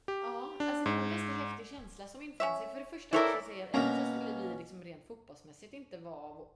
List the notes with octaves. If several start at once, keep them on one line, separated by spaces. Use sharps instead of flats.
G4
D4
G#2
C#4 C#5 E5
E3 E4 A4 A#4 C#5 D5 E5
B2 A#3 C#4 A#5